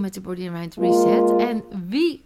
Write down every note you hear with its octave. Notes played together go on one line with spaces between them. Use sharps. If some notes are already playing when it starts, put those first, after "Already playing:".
G#3 A#3 F4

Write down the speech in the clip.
met de Body Mind Reset? En wie